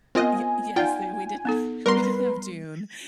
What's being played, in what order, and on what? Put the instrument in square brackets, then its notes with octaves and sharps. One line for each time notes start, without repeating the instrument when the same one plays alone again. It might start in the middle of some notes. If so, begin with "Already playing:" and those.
[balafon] B3 A#4 [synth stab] C4 F4 D#5 [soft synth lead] G#5
[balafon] D#4 D5 F#5 [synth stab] F4 G5
[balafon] B3 D#4 A4
[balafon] G3 B3 [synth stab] A#4 C6 [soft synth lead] B4